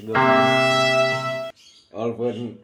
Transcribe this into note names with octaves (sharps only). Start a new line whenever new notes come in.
C3 A#3 E5